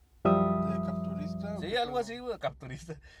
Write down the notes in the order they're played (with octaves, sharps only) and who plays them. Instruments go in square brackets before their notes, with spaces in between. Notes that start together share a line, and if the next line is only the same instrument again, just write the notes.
[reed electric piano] F#2 F3 G3 E5 D#6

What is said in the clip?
¿De capturista? Sí, algo así, güey, capturista.